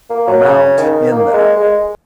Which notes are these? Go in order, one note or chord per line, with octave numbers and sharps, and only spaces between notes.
A#3
F#3
C#3
D#3
A#3
G#3
G#3